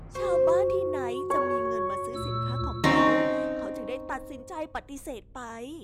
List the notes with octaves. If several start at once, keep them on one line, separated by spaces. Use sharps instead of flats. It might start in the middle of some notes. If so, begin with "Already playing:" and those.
F#4 C5
C#5
D2 A#2 E6
C4 C#4 D#4